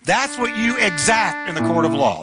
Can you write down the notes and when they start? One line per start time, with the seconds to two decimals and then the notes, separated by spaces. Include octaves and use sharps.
0.24 D4
1.14 A5
1.59 A#2 E4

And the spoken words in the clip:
That's what you exact in the court of law.